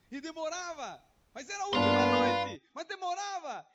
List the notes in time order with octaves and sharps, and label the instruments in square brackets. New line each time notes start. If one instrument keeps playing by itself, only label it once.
[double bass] G2 D4 [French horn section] A#3 B3 [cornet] B4 [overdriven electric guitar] F5 C6